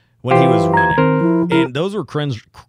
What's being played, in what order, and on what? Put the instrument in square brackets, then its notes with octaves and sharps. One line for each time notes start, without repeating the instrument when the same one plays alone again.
[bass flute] E3 [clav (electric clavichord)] F4 G4 C5
[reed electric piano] A#5 G#6
[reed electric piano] D#3 C4 [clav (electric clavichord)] A#4 C5
[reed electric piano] F3 [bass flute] E4
[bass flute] E4 [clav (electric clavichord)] A#4